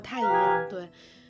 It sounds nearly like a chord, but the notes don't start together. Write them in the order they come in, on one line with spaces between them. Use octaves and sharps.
A#5 B4 F5 G4 G#5